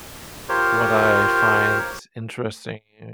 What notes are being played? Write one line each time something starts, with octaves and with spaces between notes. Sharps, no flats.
F4 G4 A#4 C5 C#5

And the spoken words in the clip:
what I find interesting.